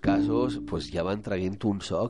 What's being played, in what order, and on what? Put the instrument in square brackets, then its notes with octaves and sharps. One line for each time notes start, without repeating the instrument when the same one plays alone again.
[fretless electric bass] A1 D4